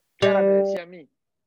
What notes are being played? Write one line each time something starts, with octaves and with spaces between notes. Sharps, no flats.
G3